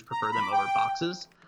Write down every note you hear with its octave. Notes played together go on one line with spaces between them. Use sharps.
A#5
A#5
B5
D6
G5